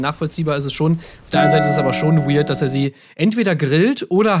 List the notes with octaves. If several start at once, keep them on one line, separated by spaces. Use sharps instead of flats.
F#3 D#4 E5 F#5